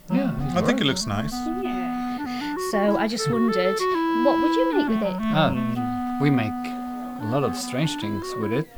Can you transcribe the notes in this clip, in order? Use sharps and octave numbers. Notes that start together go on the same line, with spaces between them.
F#3
B3
A3
B3
A3
A3
F#3
A3
B3
B3
D4
B3
D4
F#4
F#4
E4
A4
F#4
A4
A4
F#4
E4
D4
A3
F#3
A3
F#3
A3
B3
D4
B3
B3
D4
E4
F#4
E4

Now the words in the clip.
yeah, I think it looks nice. Yeah. So I just wondered, what would you make with it? Ah, Mm. we make a lot of strange things with it.